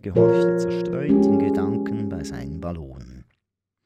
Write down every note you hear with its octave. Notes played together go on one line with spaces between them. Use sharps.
A#2 F3 F4 A#4 C#5
G#3 C#4 G4